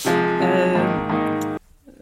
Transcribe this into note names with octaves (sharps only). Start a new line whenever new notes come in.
C3 F3 G#3
C3 F3 G#3
G#2 D#3 A#3 D#4
G#2 D#3 A#3 D#4